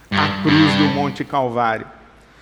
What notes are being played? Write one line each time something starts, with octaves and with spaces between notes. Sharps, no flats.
G2
G2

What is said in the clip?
a cruz do Monte Calvário